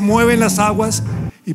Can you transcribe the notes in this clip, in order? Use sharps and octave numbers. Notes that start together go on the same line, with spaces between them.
D2 A2 D#3 F#3
C3 F#3 C#4
D1 G2 E3 C4
A2
E1 D#2 C3 F3